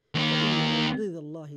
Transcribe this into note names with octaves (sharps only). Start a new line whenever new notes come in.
D#2 D#3